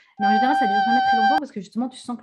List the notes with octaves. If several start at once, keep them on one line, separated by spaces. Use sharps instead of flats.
G5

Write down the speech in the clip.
Mais en général, ça ne dure jamais très longtemps parce que justement, tu sens que